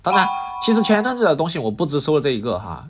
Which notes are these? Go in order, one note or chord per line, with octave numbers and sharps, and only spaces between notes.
F#5 G5 B5 C#6